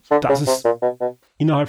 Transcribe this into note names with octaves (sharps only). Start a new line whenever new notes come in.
D3
C#3
C3
A#2
B2
B2